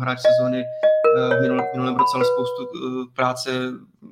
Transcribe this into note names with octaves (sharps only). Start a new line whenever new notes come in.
D#5
D#5
A#4
C#5
F#5
B5
B4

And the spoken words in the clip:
hráč sezóny uh, v, minul, minulém roce, ale spoustu uh, práce